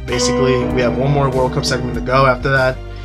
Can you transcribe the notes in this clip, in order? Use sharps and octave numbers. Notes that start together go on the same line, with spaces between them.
B3 B5 C6
B1 D3 D#3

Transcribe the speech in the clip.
Basically, we have one more World Cup segment to go after that